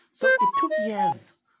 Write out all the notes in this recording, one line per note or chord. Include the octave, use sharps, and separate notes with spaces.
C5
B5
C#6
D#5
G#5